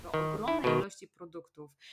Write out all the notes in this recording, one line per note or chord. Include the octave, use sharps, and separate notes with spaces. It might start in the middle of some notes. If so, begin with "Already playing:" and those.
D#3
E4
B2 D#3